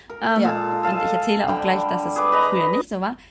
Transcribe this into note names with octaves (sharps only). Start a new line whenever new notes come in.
A#4
A#2 G#3 A4 F5
A4 F5 G#5 A5
D3 G3 G5
G#4 B4 D6
B4 D#5 A#5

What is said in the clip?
Ähm, ja. Und ich erzähle auch gleich, dass es früher nicht so war.